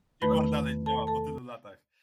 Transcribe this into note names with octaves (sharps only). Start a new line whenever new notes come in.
E2 D#3 A3 B4 B5
A4 A5
A4 A5